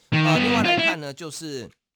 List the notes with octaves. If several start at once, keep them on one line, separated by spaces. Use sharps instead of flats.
D#3
G2 B3
F4
E4